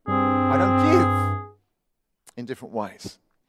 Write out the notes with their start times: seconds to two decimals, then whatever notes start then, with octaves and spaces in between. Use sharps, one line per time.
0.08 G2 C4 G#4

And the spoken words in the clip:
I don't give in different ways.